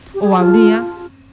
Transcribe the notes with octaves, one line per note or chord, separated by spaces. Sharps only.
G4
G#4
A5
F4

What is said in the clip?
o habría